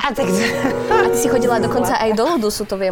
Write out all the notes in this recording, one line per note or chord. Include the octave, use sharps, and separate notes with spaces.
B2 A#4 C#5
B2
B2 A#4 C#5
B2 G#4 B4
B2 F#4 A#4
B2
B2 A#4 C#5
B2
A#2 G#4 B4